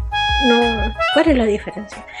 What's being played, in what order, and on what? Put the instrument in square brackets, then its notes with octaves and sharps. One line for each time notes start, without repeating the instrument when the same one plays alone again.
[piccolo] G#5
E5
F#5